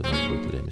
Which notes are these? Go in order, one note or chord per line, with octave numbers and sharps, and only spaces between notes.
C4
F#3 A#3 C#4 D#4 G#4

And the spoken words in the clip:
у нас будет время